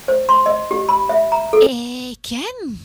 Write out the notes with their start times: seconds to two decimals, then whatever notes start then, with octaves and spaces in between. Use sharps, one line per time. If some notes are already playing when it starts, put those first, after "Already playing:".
0.08 C5
0.29 C6
0.46 D#5
0.71 G4
0.89 B5
1.09 E5
1.32 A#5
1.53 A4